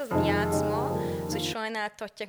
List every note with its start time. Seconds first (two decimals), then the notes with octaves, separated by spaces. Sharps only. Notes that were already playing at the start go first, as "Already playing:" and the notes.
0.11 F2 C3 D#3 G#3 D#4
0.51 C#3 G#3 D#4 G4
0.90 F2 D#3 G3 A#3
1.29 D#3 A#3 F4 A#4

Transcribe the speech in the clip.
a játszma, az, hogy sajnáltatják